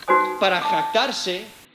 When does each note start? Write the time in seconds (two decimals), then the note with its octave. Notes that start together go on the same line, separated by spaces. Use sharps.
0.08 D#4 F#4 B4 C5 G#5 D#6
0.62 A5 D6